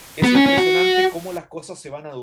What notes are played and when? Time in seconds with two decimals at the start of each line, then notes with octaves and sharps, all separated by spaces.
0.23 B3
0.35 C#4
0.46 C#4
0.58 F#4